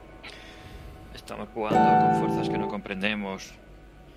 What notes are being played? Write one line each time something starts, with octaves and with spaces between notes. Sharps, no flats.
D2 A2 E3 G3 A4 F#5